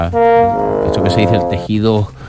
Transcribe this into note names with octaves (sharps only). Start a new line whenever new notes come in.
A#3
G#1
F2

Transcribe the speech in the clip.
la esto que se dice el tejido